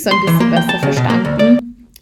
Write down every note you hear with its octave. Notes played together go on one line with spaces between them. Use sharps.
C6
E3
A#3
G5
A5
C#3
B2
A#3
D2
D5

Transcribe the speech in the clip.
so ein bisschen besser verstanden.